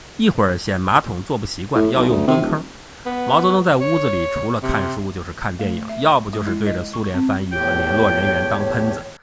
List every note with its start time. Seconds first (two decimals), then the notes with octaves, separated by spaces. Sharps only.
1.75 A2
1.97 B1
2.10 D2
2.28 C3
2.41 D#1
3.06 B3
3.81 C#5
4.63 C3
5.60 A3
5.89 E5
6.33 G#3
6.46 E4
6.67 D#5
6.93 C#6
7.14 C4
7.52 E2 A2 G4 C#5 G5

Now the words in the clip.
一会儿嫌马桶坐不习惯，要用蹲坑。毛泽东在屋子里除了看书就是看电影，要不就是对着苏联翻译和联络人员当喷子，